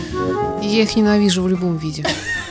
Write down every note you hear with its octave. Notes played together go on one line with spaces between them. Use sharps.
F#2 F#4
F#4
F#2 G#4
E3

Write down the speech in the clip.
Я их ненавижу в любом виде.